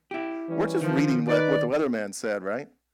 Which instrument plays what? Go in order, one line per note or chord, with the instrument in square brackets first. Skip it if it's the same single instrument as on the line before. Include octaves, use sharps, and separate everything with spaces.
[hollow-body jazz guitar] E4 G4
[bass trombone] E3 [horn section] G3 C#4
[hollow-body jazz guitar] D#3 [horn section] F3
[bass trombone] D#4 [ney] B4 [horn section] D5